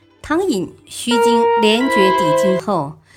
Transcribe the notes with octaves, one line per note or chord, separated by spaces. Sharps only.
A#4
E4 C5 B5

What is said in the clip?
唐寅、徐经连绝抵京后，